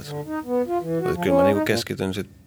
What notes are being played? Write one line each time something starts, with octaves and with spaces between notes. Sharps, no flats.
D3
D#4
B3
F4
E3
F#4
F3
C#4
D#4
A#2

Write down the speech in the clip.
Et, mutta kyllä mä niin kuin keskityn sit